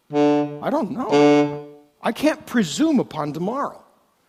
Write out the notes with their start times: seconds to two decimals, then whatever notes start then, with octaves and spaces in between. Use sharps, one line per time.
0.13 D3
1.12 D3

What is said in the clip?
I don't know. I can't presume upon tomorrow.